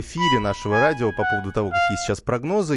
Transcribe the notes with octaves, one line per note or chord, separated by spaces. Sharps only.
B5
G#5
F#5
F5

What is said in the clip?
эфире нашего радио по поводу того, какие сейчас прогнозы.